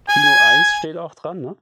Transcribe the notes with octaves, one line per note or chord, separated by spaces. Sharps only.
G#5